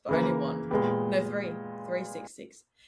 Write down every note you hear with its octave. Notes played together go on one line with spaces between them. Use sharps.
C#3 E3 A#3
A#2 G#3 B3 G4